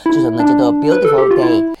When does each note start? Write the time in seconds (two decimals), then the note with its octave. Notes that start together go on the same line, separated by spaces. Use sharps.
0.06 E4
0.40 D4
0.92 B4
1.05 A4
1.18 G4
1.31 F4
1.43 E4